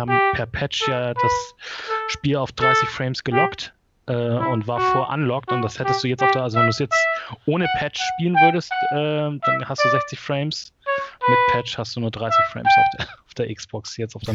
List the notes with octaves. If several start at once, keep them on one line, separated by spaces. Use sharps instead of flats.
G4
A4
B4
A4
A4
G4
E4
F#4
F#4
G4
G4
E5
E5
F#5
F#5
G5
F#5
E5
D5
C#5
B4
E5
G5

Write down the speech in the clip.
haben, per Patch ja das Spiel auf 30 Frames gelockt äh, und war vor unlocked und das hättest du jetzt auf der, also wenn du es jetzt ohne Patch spielen würdest, äh, dann hast du 60 Frames mit Patch hast du nur 30 Frames auf der, auf der Xbox, jetzt auf der